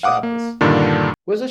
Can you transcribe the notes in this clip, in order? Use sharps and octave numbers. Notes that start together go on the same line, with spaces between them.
F5 F#5 D6 D#6
A#3
G2 A#2 D3 D#3 D4